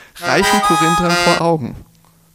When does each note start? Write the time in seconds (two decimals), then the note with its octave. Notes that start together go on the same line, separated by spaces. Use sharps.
0.22 F3
0.42 G#3 G5 B5
0.63 G#5 D#6
1.09 F3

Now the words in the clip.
reichen Korinthern vor Augen.